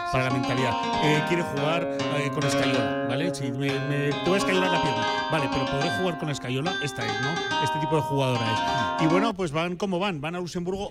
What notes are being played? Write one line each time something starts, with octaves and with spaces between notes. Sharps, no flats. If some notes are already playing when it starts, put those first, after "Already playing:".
Already playing: F4
C#4
C4
A#3
C4
A#3
G#3
G3
D#3
C#3
C3
C#3
C#3
C3
C#3
C3
G#3
C4
C#4
D#4
D#4
C4
C4
D#4
G#4
G4
G4
C#4
C4
F4
G4
G4
G#4
G4
G#4
G4
D#4
C4
D#4
F4
G4
F4
C#4
C#4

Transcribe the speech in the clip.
Para la mentalidad. quiere jugar con Escayola, ¿vale? Si me, te voy a escayolar la pierna, vale, pero podré jugar con Escayola, esta es, ¿no? Este tipo de jugadora es. Mm. Y bueno, pues van como van, van a Luxemburgo.